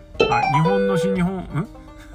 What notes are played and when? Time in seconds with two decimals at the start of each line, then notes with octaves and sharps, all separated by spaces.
0.21 A4
0.32 G#5
0.43 G5
0.54 B5
0.65 B4